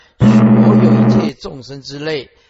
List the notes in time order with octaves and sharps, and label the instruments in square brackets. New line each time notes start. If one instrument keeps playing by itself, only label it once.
[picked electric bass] B2 G#3 A3